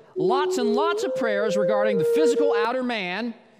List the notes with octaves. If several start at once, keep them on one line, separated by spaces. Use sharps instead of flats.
F#4
G#4
C5
A#4
C5
A#4
A#4